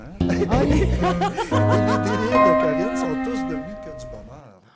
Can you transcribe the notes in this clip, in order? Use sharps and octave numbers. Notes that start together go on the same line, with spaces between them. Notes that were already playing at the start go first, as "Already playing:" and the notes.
F2
E1
B1
F3
G#2 B3
C4 D#5 C6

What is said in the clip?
hein? Ah, les- et les délires de Corinne sont tous devenus que du bonheur.